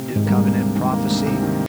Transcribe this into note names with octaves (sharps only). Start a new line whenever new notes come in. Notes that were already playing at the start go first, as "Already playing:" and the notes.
Already playing: C3
D#3
G#2 G#3
G3 A#3
G#2 G#3
D2
C3
D#3
A#3
D2
C3
D#3